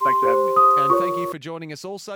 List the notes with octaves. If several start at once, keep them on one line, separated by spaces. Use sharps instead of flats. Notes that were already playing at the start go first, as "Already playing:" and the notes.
Already playing: G4 C6
G4 C5
D#6
F4 A#4 C#5 C#6